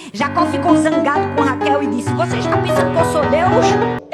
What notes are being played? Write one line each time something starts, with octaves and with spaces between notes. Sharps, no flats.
G1
D#4
G1
C#4
D#3 D#4
G2 E4
G1 G4
G2 A#4
G2 G#4
G2
B2
E2
E4
B2 G4
D#5
E2 C#5
E2 B4
E2
B2
E4
G4
E2 G#4
A#4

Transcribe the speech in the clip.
Jacó ficou zangado com Raquel e disse: Você está pensando que eu sou Deus?